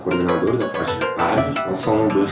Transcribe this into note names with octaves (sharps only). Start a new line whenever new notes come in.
A#4 C5
D#3
B4 C#5
G#3
B4 C#5
B3 B4 C#5
A4 B4
B2 A#4 C5
A4 B4
B2
D5 E5
G3 E5 F#5
B3
D3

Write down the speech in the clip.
coordenador da parte do CAD. Então são dois